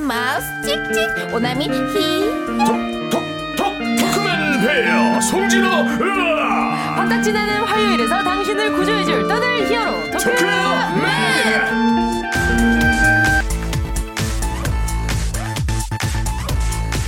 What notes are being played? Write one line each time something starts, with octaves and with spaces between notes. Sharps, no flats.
A3 G5
D3
A3 G5
A3
F3 F5
D3
C4 D#5
D#4
F4 D5
A#3
F4 D#5
D#3
D4
D4
A#3 F5
D#3
G3 G5
F4
A#3 A5
G3
A#3 G5
A#3
D4
D4
A#3 F5
D#3
A#3 G5
G3
C3 D#5
A#3
D4
D4
D4 D5
F3
A3
D4
C4 F5
A3
F4 G5
F3
C4 A5
D#3
A3 G5
A3
A#3 A5
F4
F4 G5
A#3
D#4 G5
D#4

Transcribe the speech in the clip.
마우스 찍찍. 오나미 히. 톡톡톡 토크맨 베어 송진호 으아! 확딱 지나는 화요일에서 당신을 구조해줄 떠들 히어로 토크맨 토크맨